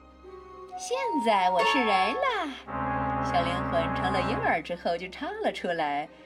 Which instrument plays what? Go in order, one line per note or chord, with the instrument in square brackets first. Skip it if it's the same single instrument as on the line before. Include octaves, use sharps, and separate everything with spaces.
[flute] F#4
F#5
A#5
[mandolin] A4 C#5
[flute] F#5
[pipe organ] D2 C3 G#3 C4 C#4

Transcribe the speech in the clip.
现在我是人啦！小灵魂成了婴儿之后就唱了出来，